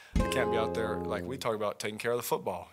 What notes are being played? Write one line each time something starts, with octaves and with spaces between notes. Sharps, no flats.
F2 D#4 E4 G#4 C5